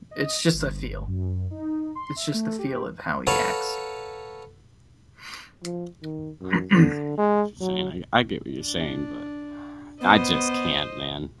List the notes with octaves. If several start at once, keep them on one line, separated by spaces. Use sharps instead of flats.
D#5
G1
F#2
D#4
C6
E5
A3
G4
A4 B4 C#5 F5 F#5 A#5
F3
D#3
F#2
D3
G#3
F#3
D4
B3 C5 D#5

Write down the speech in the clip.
It's just a feel. It's just the feel of how he acts. I get what you're saying. I, I get what you're saying, but I just can't, man.